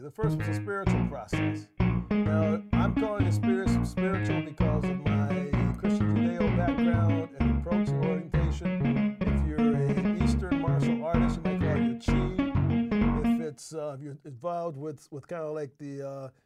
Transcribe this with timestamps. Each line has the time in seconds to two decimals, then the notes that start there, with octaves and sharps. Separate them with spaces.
0.23 D#3
0.39 G#2
0.86 A#1 F#3
1.32 G#2 D#3
1.79 A#1 F#3
2.11 G#3
2.26 G#2
2.42 G#3
2.72 A#1 A#3
2.97 C#4
3.19 G#2 C#4
3.43 A#3
3.66 A#1 A#3
3.97 F#3
4.13 G#2
4.29 D#3
4.60 A#1 F#3
4.83 F#3
5.06 G#2 D#3
5.30 F#3
5.53 A#1 F#3
5.84 G#3
6.00 G#2
6.16 A#3
6.40 G#3
6.47 A#1 F#3
6.68 C#4
6.78 A#3
6.93 G#2
7.09 C#4
7.40 C#2 A#3
7.71 G#3
7.87 C#3
8.02 F#3
8.34 C#2 D#3
8.65 F#3
8.80 C#3 A#3
8.96 G#3
9.21 F#3
9.27 C#2 G#3
9.58 A#3
9.73 C#3
9.89 G#3
9.97 F#3
10.05 G#3
10.20 C#2 A#3
10.51 C#4
10.67 C#3
10.82 A#3
11.14 F#1 A#3
11.45 F#3
11.60 F#2 C#3
11.76 A#3
12.08 F#1 A#3
12.39 C#4
12.54 F#2 C#3
12.70 A#3
12.91 G#3
13.01 F#1 A#3
13.24 A#3